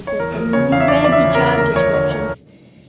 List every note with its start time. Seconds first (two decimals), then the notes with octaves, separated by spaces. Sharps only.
0.07 C#5
0.20 E2 A#4
0.36 F3
0.53 C#3 C#5
0.72 E2 F5
0.80 E5
0.88 E2 D5
1.05 F3 D5
1.12 E5
1.23 C#3
1.35 A#4
1.41 E2
1.58 D2 A#4
1.76 F3 C#5
1.93 D3 C#5
2.11 C#5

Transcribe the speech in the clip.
system and you read the job descriptions,